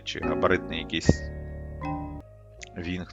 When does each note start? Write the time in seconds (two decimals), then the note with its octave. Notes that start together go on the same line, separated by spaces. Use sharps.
0.22 A1 B3 C#4 F#4 C#5
1.04 D1 A#6
1.81 D#3 D4 G5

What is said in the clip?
чи габаритний якийсь Вінг,